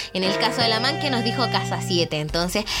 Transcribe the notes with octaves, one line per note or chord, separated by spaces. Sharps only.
D#3 F3 E4
B1 G4 C#5 F5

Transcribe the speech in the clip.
En el caso de la man que nos dijo casa 7, entonces